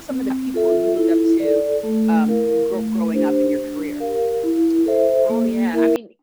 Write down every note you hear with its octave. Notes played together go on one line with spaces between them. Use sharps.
C4
F4 A4 E5
E4
A4 D5
A3
E4 A#4 F5
A3
D4 G4 C5
D4
G4 A#4 F5
E4
A4 C5 E5
A#3
E4 A#4 E5